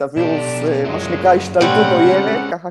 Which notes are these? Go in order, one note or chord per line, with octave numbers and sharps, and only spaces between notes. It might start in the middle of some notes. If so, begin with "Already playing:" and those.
B2 D4 G4 A4
F#2 A#2 F#3 G#3 E4
B1 A2 G3 C4 C#4 F#5
C#3 G#3